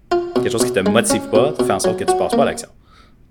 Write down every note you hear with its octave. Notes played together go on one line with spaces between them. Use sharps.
F4
B2
B2
G#3
C#4
B2
B2
F#3
F#4
A#3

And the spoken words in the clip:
Quelque chose qui te motive pas fait en sorte que tu passes pas à l'action.